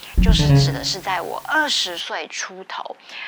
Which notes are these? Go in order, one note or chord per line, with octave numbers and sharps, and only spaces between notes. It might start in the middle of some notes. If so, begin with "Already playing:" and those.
F#3
D#3
D3
C#3